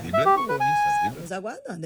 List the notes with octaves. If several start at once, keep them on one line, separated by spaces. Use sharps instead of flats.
E5
G4
C#6
B4
G#5